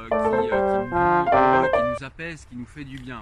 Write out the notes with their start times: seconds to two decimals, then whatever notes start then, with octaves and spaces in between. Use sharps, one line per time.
0.12 A3 D5
0.25 A4
0.33 C5
0.38 A4
0.52 G3 C5
0.92 F3
1.26 F5
1.32 C3 D5
1.53 C5
1.63 C5
1.73 D5